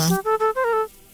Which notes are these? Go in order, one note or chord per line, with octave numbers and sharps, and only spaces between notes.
G4
A4
A4
C5
A#4
A4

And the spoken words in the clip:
Hein.